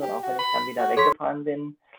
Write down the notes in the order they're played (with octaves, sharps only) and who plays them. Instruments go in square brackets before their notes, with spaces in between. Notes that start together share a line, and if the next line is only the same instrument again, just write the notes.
[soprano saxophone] G4
F#4
B5
F#4
[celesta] A4 C6 B6 [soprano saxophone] C#5